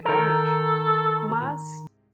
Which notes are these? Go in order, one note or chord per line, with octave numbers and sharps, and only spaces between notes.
D#3 A4 A#4